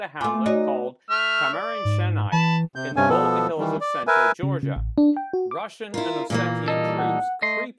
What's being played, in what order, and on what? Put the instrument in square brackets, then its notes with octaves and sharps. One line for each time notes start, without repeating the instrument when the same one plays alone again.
[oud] A3 F4 [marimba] G#5 D6
[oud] D#4 [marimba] F#4 C#5 D5
[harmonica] A3 E5 F6
D5
[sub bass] G#2
[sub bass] E3 [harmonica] A5 B5
[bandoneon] C3 G6
G2 C3 C#4 G#5
B2 F3 B3 A4
D#3 E3 G3
D5
A#4 B4 E5 G#5
[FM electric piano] C#3
C#3
A1
D4
G5
F#4
D6
[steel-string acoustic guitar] E4 F4 [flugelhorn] A#4
[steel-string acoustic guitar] A#2 E3 A#3 [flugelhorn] F4
[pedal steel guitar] G3 D#4 A4 [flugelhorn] D#5
[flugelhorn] F#5
[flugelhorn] A3 [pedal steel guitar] D#5 C6